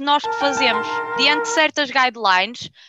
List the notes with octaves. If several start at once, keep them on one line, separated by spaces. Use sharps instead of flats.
A#4 A5
G5
A5
C6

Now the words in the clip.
nós que fazemos. Diante de certas guidelines,